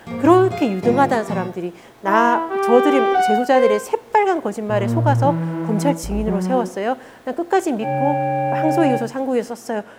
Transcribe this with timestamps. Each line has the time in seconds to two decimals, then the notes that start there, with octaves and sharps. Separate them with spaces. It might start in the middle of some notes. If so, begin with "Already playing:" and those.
0.07 G#2 A#3
0.24 A#2
0.50 G#4 F5
0.82 A2 D#3 G#3 C4 F4
1.09 G3
1.28 A#2 F3 A4 C#5
2.06 E4
2.50 G4
3.14 F#5
3.54 C5
4.69 A#2
5.25 E3
6.03 A1
6.27 F#3
7.82 C#3 D4 C#5 G5